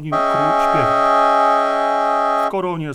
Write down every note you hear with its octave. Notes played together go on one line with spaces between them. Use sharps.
C#4 G#4 D#5 E5 G5 C#6